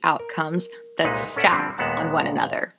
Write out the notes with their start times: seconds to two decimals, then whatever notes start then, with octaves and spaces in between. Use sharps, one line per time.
0.19 A#4
1.04 C2 A#2 G#3 D#4 B4
1.36 C#4 A4 D5 E5 F#5
1.51 D3 F3 G3 C4 D4
1.78 D#2 A#2 G#3 B3 F#5 A5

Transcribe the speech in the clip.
outcomes that stack on one another,